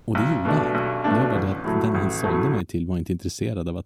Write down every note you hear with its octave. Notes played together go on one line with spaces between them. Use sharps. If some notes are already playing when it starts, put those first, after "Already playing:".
B1
B2 A3 D4
B1
B2 A3 D4
A1
A2 F#3 A3
A1
A2 F#3 A3